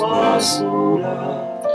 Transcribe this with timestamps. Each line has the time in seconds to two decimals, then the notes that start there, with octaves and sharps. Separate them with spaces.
0.09 G#2
0.13 C#3
0.17 F#3
0.21 C4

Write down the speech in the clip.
basura.